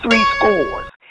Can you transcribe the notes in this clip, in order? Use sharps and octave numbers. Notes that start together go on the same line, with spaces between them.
C#5